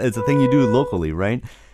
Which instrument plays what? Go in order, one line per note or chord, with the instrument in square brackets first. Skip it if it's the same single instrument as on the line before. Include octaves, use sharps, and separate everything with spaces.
[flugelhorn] B4